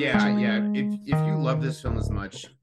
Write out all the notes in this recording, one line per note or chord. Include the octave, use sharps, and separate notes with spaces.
G#3
D#3
D1